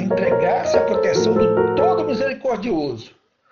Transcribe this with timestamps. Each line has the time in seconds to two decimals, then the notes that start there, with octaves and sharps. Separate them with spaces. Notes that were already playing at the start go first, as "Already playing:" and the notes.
Already playing: A#2 F3
0.10 A#4 C#5
0.25 C5
0.31 A#4 C#5
0.65 D#5
0.74 A#4 C#5
0.94 A4 C5
1.15 A2 F3 F#4 A#4
1.36 A4 C5
1.57 F#4 A#4
1.78 A4 C5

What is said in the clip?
entregar-se à proteção do Todo Misericordioso,